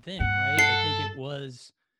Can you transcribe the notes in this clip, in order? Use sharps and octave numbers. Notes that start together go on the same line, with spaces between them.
G2 F#5
A4 C7